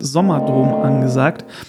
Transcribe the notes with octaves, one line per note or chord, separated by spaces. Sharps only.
D2 A3 A#3 C4 D#5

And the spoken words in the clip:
Sommerdom, angesagt.